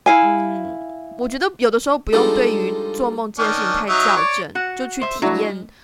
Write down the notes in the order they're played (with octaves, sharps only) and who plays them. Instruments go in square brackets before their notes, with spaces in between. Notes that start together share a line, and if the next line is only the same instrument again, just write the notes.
[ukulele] E4 F5 G#5
[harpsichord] F3 G3 G#3 D4 D#4 A4
[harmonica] D#3 C#4 D4
F#3 D#4 E5
C#5 D5
[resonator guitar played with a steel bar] F#4 F#5
C5 E5
[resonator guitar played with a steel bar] F#3 [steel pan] D4 E4 F#4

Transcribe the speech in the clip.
嗯，我觉得有的时候不用对于做梦这件事情太较真，就去体验